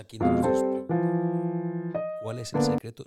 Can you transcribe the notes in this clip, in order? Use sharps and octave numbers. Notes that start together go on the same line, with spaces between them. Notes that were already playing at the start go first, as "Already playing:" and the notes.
F2 B2 G#3 F5
G3 C4 A4 C5
E3 F3
D#5
D3 A#3 B3 D4